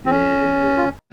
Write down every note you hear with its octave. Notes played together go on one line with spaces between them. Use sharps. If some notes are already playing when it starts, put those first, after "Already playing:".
C4
C#4
F4